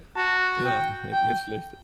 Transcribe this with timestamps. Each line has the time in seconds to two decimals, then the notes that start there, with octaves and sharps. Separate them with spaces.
0.16 F#4 A5
0.65 G5
1.12 G5